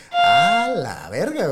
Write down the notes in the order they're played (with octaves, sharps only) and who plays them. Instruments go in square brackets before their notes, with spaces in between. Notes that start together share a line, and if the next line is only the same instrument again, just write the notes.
[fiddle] F5